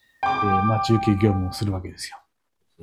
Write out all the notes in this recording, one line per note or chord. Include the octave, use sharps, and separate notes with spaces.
G5 D6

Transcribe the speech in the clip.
えー待ち受け業務をするわけですよ。